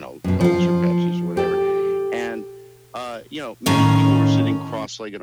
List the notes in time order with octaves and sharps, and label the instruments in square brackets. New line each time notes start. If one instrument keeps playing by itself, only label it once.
[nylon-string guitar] F#2 B2
F3 F5
G4 A4
[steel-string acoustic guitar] A2 D#3 C#4 F5